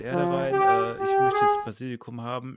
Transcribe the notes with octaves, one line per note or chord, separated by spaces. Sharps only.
F3
G4
G4
G#4